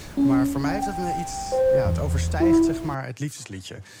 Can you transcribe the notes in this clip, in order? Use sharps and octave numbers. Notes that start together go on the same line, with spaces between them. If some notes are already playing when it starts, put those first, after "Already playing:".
C#4
G5
C5
E2
E4